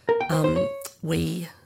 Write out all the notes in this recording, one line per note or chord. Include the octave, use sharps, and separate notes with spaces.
A#4
G5
C5
C5
C#5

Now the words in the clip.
um, we